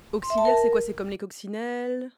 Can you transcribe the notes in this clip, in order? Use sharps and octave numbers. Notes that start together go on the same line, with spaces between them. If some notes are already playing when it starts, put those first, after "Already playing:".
C6
E5
A5
A#4